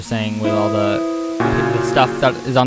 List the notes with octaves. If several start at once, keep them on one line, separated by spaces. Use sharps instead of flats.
A#3
E4 B4 C5 D#6
A#2 C#3 A#3 F4 F#4 G#5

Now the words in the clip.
saying with all the the stuff that is on